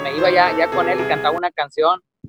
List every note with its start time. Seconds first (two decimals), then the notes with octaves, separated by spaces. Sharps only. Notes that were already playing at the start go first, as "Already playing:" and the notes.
Already playing: E1 C#5
0.18 D#2 D#3 C5
0.45 E2 A4
0.72 C3 E3 G#4
0.98 C2 G#4